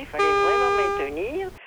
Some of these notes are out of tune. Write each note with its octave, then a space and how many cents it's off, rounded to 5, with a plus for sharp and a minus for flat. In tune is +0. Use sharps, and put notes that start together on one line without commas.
G4 +45